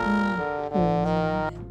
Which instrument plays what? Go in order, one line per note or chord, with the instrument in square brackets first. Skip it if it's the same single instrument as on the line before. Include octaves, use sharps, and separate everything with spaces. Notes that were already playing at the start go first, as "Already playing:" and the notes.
Already playing: [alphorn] A#2 [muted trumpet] A#4
[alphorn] D3
D3
[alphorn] D#3 [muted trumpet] A#4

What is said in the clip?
うんうんそうだね。